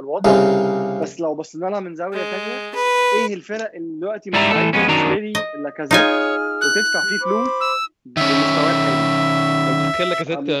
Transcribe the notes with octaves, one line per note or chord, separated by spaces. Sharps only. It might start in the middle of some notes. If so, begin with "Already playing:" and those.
C2 C#3
G#3
B4
G#2 G3 E4 D5 E5 A#5
E3 A3 A4
F2 G#3 B3 C#4
F#2 D#3 F#3 D4 A#5
D#5
D#4 F4 G#4 C#5 G#5 F6
F#6
C5 B5 D6
E6
D#3 C#4 E5